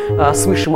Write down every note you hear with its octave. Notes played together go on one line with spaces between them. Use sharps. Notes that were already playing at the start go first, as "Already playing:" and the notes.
Already playing: G#4
G#2
F#2
G2